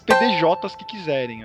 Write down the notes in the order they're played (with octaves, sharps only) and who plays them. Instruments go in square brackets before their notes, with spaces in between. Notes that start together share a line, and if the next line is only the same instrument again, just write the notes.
[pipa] C5 G5 [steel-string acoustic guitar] A5